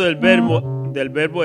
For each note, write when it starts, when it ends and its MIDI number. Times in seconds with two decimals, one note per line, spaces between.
0.21 0.47 58
0.49 0.57 46
0.61 0.91 48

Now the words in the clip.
del verbo, del verbo